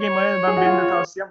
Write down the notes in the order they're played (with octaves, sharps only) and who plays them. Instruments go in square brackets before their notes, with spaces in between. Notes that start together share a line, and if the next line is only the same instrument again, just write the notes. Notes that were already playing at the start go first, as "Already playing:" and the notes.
Already playing: [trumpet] C#5
[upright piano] G#4
F#4
F4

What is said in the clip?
Game Arena'dan benim de tavsiyem